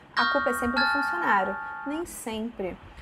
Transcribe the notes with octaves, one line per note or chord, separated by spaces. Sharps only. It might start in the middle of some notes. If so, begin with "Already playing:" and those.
C#6 D#6 F6 G6 G#6 A#6
G#5 A5 F6 F#6 G#6 A6